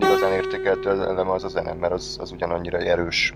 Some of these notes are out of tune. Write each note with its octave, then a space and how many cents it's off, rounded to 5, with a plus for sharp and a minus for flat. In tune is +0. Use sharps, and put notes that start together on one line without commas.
F#4 +45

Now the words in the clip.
igazán értékeltő eleme az a zene, mert az, az ugyanannyira erős,